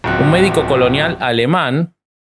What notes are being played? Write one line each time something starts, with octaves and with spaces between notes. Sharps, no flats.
D1 C#2 F#6